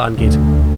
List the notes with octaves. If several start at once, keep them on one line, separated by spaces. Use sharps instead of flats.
D2